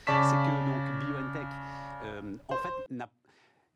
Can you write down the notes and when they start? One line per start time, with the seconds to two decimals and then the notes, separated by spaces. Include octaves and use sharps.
0.07 C#3 D5 A5 C#6 B6 E7
2.51 C5